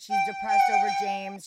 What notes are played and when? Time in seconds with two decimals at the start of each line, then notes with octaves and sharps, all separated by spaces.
0.10 G5
0.48 G5
0.60 F#5
0.71 G5
0.87 G5